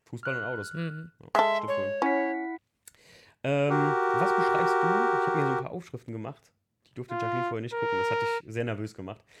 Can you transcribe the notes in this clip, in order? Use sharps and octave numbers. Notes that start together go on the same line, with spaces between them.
F6 F#6
G#3 A4 E5 C6
C#5
C#4 E4 F#5 B6
F#4 G4 A#4
F4
A#4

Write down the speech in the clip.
Fußball und Autos. Mhm. Ja, stimmt wohl. Ähm, was beschreibst du? Ich habe mir so ein paar Aufschriften gemacht. Die durfte Jacqueline vorher nicht gucken. Das hat dich sehr nervös gemacht.